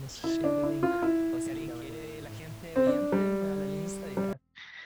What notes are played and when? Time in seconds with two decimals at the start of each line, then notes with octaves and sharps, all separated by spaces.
0.24 E4
0.44 D4
0.63 E4
0.83 F4
1.02 E4
2.76 C4
2.87 D4
3.12 G3
4.17 G3